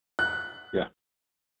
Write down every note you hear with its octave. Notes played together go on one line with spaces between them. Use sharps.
F#6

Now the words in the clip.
Yeah.